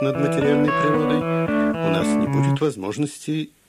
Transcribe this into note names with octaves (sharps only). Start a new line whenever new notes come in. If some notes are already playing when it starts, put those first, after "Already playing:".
Already playing: D5
E3
B3 D4
E3 C#5
B3 D4
E3
A3 D4
E3
A3 D4
C#3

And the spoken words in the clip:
над материальной природой, у нас не будет возможности